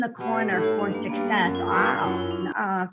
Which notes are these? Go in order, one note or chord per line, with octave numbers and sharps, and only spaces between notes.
B2 G4
A3
A2 D#4
F#4
G2 D4
A#3
G2 B3
A4
F#2 A#4
F4
G2 A#4
F4
F#2 E4
E4
D4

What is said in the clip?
the corner for success. Wow, uh,